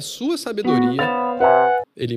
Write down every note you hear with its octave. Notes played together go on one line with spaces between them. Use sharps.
B3 F#4 B4
B3 C5 C#5 F5 A6
C3 B4 E5 F#5 G#5